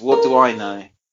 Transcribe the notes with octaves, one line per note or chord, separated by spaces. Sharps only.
A#4